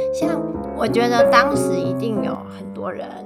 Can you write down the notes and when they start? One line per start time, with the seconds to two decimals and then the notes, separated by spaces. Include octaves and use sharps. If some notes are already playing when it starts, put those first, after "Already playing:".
Already playing: C5
0.22 E3 A3 D#4
0.54 C#2
0.87 C3 F#3 C#4
1.19 C2 C#5
1.51 C3 F#3 C#4 G#4
1.84 C3
2.16 E3 G#3 C4 E4